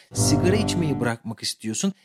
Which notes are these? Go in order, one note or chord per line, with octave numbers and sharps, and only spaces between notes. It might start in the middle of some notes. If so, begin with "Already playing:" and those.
G1 A#2
D3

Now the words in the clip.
Sigara içmeyi bırakmak istiyorsun.